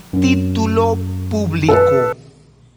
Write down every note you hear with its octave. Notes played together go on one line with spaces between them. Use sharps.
F#2
A4 B4